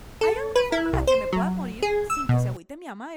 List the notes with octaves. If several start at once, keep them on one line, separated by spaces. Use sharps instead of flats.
A4
B4
E4
C2
C5
F#3
G#4
E6
B2